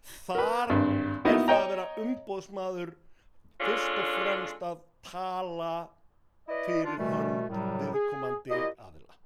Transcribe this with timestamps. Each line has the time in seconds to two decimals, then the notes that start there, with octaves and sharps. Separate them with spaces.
0.35 A#4 B4
0.70 G#1 G2
1.25 A#3 B3 D#4 E4 F#4 D#5
1.48 C#5 D#5 G5 A#5
3.61 G#3 C#4 D4 F4 A4
6.48 E4 B4 D5 D#5
6.84 D4 F4
6.98 C2 B2 E3 G3 A3
7.48 F#2 A2 C3 F#3 G3
7.94 G#4
8.49 A#2 E4 G4 D#5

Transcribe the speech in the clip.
þar er það að vera umbóðsmaður fyrst og fremst að tala fyrir hönd viðkomandi aðila.